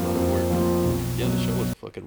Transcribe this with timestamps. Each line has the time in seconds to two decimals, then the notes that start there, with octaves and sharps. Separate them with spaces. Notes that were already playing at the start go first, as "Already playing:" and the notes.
Already playing: F2 F3 A#3 F4
0.14 F2
0.50 F3 A#3 F4
0.84 B1
1.20 B2 F#3